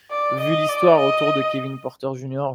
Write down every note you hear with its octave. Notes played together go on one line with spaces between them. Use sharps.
D5
D#5
D5
D#5